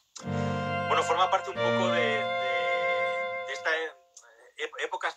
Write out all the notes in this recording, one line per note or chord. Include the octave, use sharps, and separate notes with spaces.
G2 D3 A#3 C5 F5
A#2 A#3 A#4 D5
C5 F5